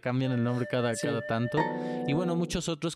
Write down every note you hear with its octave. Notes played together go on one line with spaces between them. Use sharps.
D5
D#3 F3 F#3 B3 A4 A#5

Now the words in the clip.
cambian el nombre cada, Sí. cada tanto. Y bueno, muchos otros